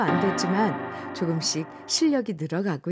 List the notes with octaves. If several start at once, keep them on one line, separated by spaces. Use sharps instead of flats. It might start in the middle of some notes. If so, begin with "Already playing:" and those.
G2 B2 F3 C#4 G4